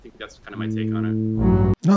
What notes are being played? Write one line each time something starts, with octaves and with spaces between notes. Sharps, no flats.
A2
A1 G2 F#3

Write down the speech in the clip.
think that's kind of my take on it. No,